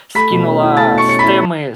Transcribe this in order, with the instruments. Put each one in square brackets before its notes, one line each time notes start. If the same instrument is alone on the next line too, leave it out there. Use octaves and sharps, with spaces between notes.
[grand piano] A3 B5 B6
B2
C#4
E4
A3 A5 A6
B2
C#6 C#7
C#4 C#7
E4 B5 B6